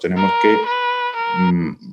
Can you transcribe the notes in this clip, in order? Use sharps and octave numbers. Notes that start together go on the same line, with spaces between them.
A#4
B4
A#4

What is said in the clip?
Tenemos que mm,